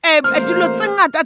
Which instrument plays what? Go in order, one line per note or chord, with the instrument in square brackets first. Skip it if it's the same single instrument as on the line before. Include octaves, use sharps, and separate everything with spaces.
[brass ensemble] A1 A#3 C5 [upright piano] F6